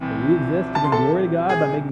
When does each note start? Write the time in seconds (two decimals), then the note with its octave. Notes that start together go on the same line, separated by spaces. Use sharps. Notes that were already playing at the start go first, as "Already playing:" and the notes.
Already playing: C2 C3 E3 C4
0.75 A5
0.84 C6
0.92 A4 A5
1.49 G#4 G#5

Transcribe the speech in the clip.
that we exist to bring glory to God by making